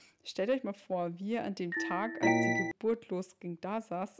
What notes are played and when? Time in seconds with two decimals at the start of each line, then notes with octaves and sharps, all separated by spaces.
1.72 E4 A6 A#6
2.23 A#2 E4 C#5 D#5 G5 B6 D7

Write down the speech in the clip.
stellt euch mal vor, wie ihr an dem Tag, als die Geburt losging, da saß